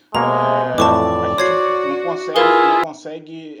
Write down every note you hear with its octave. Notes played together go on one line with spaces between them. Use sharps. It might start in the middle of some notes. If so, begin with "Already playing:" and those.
B2 G#3 A#3 C#5 A#5
F2 A2 E3 D5 A5 C#6 D6
F#4 C5 C#5 G#6 C7
E4 F4 G#4 A#4 B4 F5